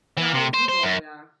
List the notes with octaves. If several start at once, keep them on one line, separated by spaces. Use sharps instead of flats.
E3
C3
C5
C5
F#2